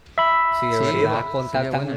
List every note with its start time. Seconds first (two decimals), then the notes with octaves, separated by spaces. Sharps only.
0.18 E5 B5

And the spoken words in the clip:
Si de Sí, verdad sería bueno.